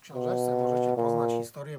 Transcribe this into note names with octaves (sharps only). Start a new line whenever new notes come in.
B2
A#2